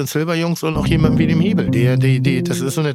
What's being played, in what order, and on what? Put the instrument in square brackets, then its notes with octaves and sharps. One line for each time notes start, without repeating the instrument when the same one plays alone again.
[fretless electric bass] D1 C2
G#2 F#3 A#3 C4
C3
F3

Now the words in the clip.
and Silver Jungs und auch jemandem wie dem Hebel. Der, die, die, das ist so eine